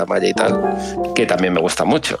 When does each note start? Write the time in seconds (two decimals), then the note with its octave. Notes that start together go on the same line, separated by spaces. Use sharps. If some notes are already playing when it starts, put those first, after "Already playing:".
0.20 F5
0.36 A3 E4 A4 A#4 F#5
0.49 G3 G#4 D5
0.62 F#4 G4 F5 G5 G#5
0.97 F4 C5
1.33 D4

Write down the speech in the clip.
Amaya y tal, que también me gusta mucho.